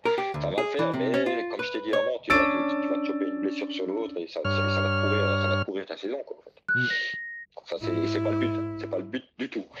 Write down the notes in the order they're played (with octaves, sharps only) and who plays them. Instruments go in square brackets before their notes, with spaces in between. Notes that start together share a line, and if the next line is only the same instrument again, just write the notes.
[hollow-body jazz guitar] A#4
G4
D2
G#4
E3
C3
C#4
F4
B4
C#5
[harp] C#4 D4 [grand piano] E6 A6 D7
[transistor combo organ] G2 C#5 F6
[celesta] F#6
A#6
[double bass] G#2 E4